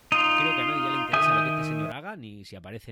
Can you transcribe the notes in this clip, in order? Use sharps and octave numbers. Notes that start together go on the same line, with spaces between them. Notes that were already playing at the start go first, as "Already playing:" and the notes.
D#4 F4
D#3 E5 G#5 D#6 G6